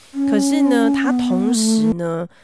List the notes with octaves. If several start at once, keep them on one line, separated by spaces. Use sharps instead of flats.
C#4
B3
A3